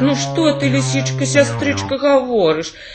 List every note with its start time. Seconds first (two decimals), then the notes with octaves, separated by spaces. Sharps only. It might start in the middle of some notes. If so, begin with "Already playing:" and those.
Already playing: C#3
0.62 C3
1.36 A#2
1.59 G2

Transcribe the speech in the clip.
Ну што ты, лісічка, сястрычка, гаворыш?